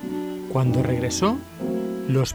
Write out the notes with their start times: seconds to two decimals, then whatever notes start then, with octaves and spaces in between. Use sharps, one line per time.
0.03 F#3 D4
0.66 A#1 F2 D#3 F3 F#3
1.59 F#3 A3 A#3 C4